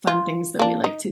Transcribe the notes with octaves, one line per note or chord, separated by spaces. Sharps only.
F4
A#3 D4
D#4